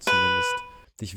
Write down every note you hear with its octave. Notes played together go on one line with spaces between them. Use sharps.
B4